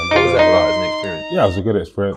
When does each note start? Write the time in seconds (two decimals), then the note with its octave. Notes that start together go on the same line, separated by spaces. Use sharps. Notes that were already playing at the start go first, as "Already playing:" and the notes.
Already playing: D6
0.11 D#4
0.16 F4
0.39 D#4 C6
1.07 A#5